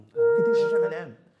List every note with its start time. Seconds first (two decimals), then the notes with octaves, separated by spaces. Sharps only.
0.16 A#4